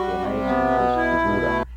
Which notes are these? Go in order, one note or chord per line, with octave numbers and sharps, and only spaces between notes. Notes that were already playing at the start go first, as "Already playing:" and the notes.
Already playing: G3 F#4
C3
B3
B2
E4
B2
A3